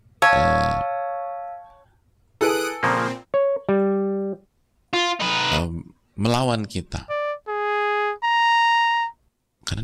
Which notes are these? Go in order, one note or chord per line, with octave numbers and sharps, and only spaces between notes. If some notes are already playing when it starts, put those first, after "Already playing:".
C#5 F5 A5 E6
E4 G#4 A4 B4 G#5 D#6 F#6 D7
A#2 C#3 F3 A#3 C4 A#5
C#5
G3
F4
D#4 B4
D5
G#4
A#5